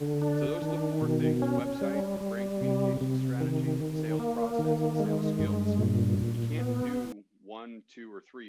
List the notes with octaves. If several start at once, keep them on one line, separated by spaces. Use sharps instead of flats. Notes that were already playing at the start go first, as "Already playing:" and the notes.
Already playing: D3
D4
D#3
B2
C#4
G3
G3
C3
C3
D#3
D#3
A#3
D#3
G#3
G2
A#2
A#2
B3